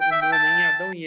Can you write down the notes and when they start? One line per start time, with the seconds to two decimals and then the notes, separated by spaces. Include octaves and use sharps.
0.01 G5
0.11 E5
0.22 G5
0.32 A5